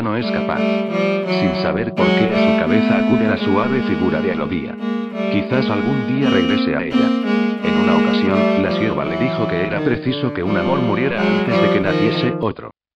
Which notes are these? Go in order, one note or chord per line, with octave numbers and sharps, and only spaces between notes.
G3 A3
G3 A3
F3 G3
E3 F#3
F#3 G#3
G3 A3
A3 B3
G#3 A#3
G#3 A#3
G3 A3
G#3 A#3
A#3 C4
A#3 C4
G#3 A#3
G#3 A#3
G3 A3
F3 G3
E3 F#3
D#3
D3
F3 G3
F#3 G#3
F3 G3
D#3 F3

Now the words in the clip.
no es capaz. Sin saber por qué a su cabeza acude la suave figura de Elodía. Quizás algún día regrese a ella. En una ocasión, la sierva le dijo que era preciso que un amor muriera antes de que naciese otro.